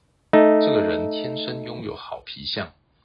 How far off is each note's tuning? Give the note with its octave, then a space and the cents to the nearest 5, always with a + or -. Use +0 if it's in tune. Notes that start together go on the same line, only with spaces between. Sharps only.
A3 -5 D#4 -5